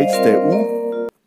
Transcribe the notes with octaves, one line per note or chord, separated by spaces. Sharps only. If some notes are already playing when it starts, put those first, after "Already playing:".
Already playing: G3 C5 D5 D#5 F5
C4 F4 A#4 D5
A#3 A#4 D5
F4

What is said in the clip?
être, c'était où?